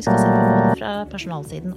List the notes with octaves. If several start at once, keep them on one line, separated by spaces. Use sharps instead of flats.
A#2 F#3 G3 A3 A#3